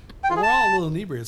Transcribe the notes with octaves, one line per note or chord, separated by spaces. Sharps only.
G5
F4
G#4
A5